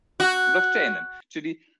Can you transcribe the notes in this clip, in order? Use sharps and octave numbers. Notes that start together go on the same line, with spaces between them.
F#4